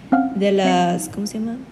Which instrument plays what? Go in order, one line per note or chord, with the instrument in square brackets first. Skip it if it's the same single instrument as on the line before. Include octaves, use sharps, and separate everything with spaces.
[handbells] C4 C#4 F5 F#5 F6
C4 E5 C#7